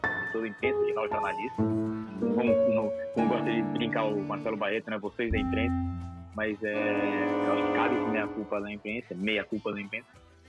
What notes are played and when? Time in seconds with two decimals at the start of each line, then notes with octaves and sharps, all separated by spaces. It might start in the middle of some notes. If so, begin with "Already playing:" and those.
0.04 A6
0.63 G#4
1.11 A5
1.58 A2
2.22 A#3
2.47 C#5
3.17 D3 A#3 E4 G#5
5.30 F2 C4
6.73 G#2 F3 B3 D4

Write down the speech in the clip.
de toda a imprensa, de nós jornalistas, né? Não vamos, não, como gosta de brincar o Marcelo Barreto, né? Vocês da imprensa, mas é, eu acho que cabe esse meia culpa da imprensa, meia culpa da imprensa.